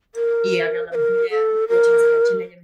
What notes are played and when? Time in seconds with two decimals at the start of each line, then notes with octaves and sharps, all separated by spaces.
0.15 A#4
0.91 C5
0.95 A#4
1.30 A4
1.68 A#4